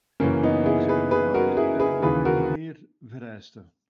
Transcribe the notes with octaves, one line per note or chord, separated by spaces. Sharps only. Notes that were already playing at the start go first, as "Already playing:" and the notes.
F#2 C#3 E3 A#3 C#4
B3 D#4
E4 G#4
G#4 B4
G#4 B4
F#4 A#4
E4 G#4
G#4 B4
D#2 C#3 E3 G#4 B4
F#4 A#4